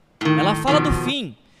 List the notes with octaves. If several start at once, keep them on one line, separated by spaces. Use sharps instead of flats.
A2 D#3
B2 D#3 F3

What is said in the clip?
Ela fala do fim